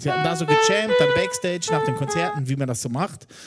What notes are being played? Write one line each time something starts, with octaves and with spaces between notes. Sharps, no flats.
F#4
A4
B4
A4
G#4